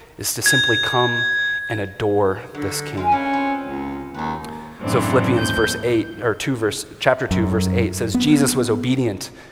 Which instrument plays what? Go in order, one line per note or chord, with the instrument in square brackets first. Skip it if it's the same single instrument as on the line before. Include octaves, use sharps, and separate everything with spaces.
[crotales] G#6
[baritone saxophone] D3 [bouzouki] F#3
[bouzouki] G#3 G#4 F5
[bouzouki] A#3 D4 E4 [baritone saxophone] C#4
[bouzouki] C4 F4 B4
[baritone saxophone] C#2
[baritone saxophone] D#2 [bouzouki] F#3 B4
[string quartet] F#2 A2 C#3 E3 C4 D4
D#2 G#2 G6
[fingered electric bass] F#2
B3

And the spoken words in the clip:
is to simply come and adore this king. So Philippians verse 8 or 2 verse chapter 2 verse 8 says Jesus was obedient